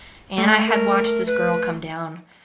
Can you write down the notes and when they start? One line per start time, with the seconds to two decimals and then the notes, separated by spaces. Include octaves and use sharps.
0.38 A3
0.67 A#4
1.27 B4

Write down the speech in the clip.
and I had watched this girl come down,